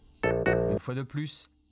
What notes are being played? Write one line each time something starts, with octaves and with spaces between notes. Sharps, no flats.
A#1 A4
A#1 F#4